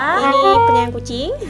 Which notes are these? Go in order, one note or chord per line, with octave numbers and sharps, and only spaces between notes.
C#4
C#5
G4
A#4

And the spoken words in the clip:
Ini penyayang kucing.